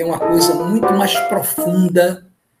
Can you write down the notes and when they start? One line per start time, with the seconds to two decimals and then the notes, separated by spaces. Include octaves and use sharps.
0.21 E4 G#4 A4 D#5
0.39 E4 F4 A4
0.60 B4
0.83 F#4 G4 B4 C5 D5
1.14 E5 F5
1.58 D#4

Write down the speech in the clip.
é uma coisa muito mais profunda